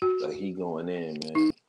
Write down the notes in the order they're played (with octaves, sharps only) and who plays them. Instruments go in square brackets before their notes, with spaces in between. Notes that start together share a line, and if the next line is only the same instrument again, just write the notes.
[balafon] F#4
D#4